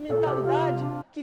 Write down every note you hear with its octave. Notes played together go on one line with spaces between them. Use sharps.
A#2 A4
C3 G4
F4
D4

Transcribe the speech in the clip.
mentalidade que